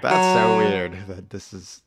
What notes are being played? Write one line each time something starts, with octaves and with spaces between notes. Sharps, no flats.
F#3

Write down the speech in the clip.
That's so weird that this is